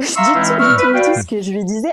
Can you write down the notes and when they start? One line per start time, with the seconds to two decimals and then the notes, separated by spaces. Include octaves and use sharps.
0.16 E5 F5 A#5 C6 C#6 E6
0.34 E3 G#3 C4 C#4 D#4 E4
0.60 G3 B4 C#6 E6 F6
0.79 B4
0.94 F#4 D5 F5 G5